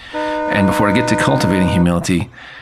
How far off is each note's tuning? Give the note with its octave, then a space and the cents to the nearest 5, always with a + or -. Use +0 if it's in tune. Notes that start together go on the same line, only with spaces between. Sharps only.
D#4 -30 B4 -10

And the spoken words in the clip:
And before I get to cultivating humility,